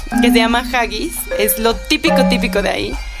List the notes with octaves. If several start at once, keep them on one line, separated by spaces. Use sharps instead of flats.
A3 B3
C5
F#3 C#5 D#5 G#5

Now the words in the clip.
que se llama haggis, es lo típico típico de ahí.